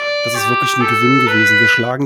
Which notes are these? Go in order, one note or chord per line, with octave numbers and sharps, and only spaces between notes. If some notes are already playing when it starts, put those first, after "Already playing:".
Already playing: D5
G4
A4
B4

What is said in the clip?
das ist wirklich ein Gewinn gewesen. Wir schlagen